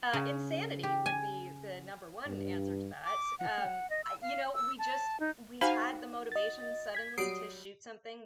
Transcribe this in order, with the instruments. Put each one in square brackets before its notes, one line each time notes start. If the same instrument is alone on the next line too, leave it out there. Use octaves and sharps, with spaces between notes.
[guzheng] C#3
G4
G#5
[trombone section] G2
[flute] D6
F#5
D#5
E6
F5
E6
A5
D#4
[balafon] D#4 C5 B5 [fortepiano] F#4 [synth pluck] F5 G#5
[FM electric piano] D#5 A6
G#6 B6
[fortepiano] F#3 G3 [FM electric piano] D#6 [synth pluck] C7 D7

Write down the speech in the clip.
Uh, insanity would be the number one answer to that. Um, you know, we just, we had the motivation suddenly to shoot something.